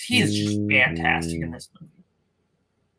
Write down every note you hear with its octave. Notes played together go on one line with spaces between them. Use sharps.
G#2
E2